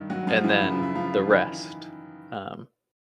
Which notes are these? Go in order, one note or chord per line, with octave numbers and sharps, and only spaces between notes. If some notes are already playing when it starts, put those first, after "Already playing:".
Already playing: G2 D#3
F#3 F#4
F3 F4
E3 E4
F#2 C#3 E3 E4
F4
E3 E4
F3 F4
D#3 E3 E4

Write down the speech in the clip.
and then the rest. Um,